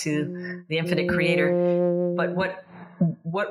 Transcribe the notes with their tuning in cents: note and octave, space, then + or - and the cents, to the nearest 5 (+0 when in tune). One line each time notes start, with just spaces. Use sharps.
F3 +35
F3 +15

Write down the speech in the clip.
to the infinite creator. But what, what